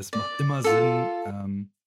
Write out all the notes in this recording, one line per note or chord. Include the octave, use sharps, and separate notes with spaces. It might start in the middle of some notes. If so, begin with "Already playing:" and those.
D5
F4 A4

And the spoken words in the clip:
es macht immer Sinn, ähm,